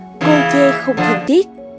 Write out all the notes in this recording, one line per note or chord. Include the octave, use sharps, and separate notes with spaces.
C#3 E3
D3 F3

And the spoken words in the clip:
cô chê không thương tiếc.